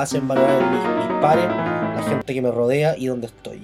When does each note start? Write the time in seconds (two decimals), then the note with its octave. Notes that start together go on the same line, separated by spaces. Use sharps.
0.11 C3
0.35 A#3 E4 F#4
0.48 E4 F#4
0.60 F#3 F4 G4
0.73 F#4 G#4
0.84 A#3 D#4 F4
0.97 E4
1.10 F#3 D#4
1.22 E4
1.33 A2 D#4 F4
1.50 E4
1.58 E3
1.66 D#4 F4
1.82 A2 E4
1.98 D#4
2.06 A2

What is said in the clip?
hacen valorar mis, mis pares, la gente que me rodea y donde estoy.